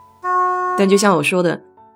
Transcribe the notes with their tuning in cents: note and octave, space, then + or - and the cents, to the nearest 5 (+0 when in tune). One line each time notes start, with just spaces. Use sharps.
F#4 -30